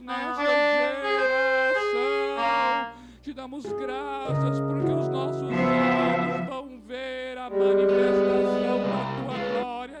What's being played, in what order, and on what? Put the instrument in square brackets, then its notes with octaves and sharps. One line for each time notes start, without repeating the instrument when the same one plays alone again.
[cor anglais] B3
D4
G#4
C5
G#4
A#3
[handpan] G#4
C#3 A#4 D#5
E4 F#4
[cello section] F3 B3 E5
[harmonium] G3 G#3 [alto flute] G4
[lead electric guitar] B3
[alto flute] A#4
[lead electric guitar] C2 [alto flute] A#3
[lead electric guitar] G#3 F4 [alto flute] B4